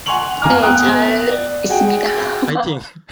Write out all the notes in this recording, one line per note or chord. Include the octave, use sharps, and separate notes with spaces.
F#5 G#5 C6 C#6 F7 F#7
F5 G#5 A#5 D6 F6
B3 G5 D#6 F#6
D5
F#4 G#4 G5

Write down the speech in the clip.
네, 잘 있습니다. 파이팅